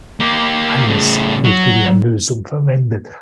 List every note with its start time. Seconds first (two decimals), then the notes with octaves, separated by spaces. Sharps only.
0.20 A#3 G4
0.87 A2 C#3
1.45 F#3 F#4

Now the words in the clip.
Alles wird für die Erlösung verwendet.